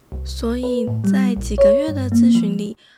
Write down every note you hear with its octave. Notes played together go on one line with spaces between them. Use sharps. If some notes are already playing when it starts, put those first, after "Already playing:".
C2
B4
A2
G3
A#1
C#5
G2
A#3
F3